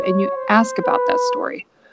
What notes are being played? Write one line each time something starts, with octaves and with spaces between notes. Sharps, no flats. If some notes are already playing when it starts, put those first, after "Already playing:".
Already playing: C#5
C5
B4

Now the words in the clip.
and you ask about that story.